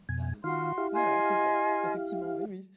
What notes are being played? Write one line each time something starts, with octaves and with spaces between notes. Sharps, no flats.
F2 B2 G#5
D#3 F4 F#4 F5 C6
E4 G4 F5
D#5 G#5 C6